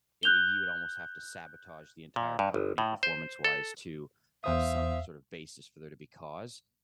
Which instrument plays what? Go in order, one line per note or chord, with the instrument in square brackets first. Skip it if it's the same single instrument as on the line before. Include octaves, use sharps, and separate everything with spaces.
[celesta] F#6 G6 F7 G7
[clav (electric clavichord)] A#2
G2
G1
A2
C5
A4
[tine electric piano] E2 C5 D#6 [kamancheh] E5 F5